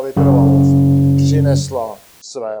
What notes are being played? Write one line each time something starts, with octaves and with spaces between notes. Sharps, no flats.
F#2 C#3